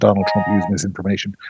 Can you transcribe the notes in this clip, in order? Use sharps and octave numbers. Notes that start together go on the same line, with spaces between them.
D#5 F#5 G#5 A#5